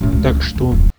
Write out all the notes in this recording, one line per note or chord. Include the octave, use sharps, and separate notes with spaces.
F#2 A2
C#2
E4
F3
E2
D1 F2